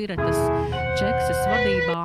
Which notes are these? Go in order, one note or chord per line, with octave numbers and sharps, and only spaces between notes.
D#1 F2 B2 A3 E4 G#4
C5 F#5
B4